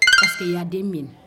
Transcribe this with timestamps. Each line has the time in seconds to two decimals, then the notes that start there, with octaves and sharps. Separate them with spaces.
0.02 C7
0.07 F#6
0.13 G6
0.18 F6
0.23 C7